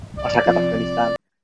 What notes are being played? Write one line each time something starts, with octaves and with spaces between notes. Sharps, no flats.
C2 D5
C3 F3 C4 F4
C2 D5